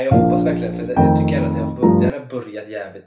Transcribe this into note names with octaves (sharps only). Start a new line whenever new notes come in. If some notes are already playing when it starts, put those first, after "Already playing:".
A#1 A#2 F3 A#3 D4 F5
F2 D#3 A3 C4 G5
G2 F3 A3 A#5